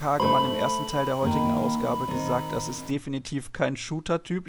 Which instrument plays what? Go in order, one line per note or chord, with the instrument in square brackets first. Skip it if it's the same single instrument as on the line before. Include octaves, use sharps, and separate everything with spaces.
[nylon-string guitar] A3 C5 [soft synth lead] B5
[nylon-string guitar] D#3 A#3 A#4
D#3 C4